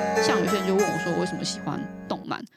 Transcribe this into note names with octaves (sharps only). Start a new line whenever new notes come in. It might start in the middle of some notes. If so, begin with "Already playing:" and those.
Already playing: F#2 C#3 G#3
A3 A4
E4 E5
G#4 G#5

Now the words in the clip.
像有些人就问我说，为什么喜欢动漫？